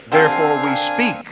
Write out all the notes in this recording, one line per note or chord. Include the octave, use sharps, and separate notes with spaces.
C4 D4 G4 A4 F5 F#5 G#5
A#4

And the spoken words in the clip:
therefore we speak.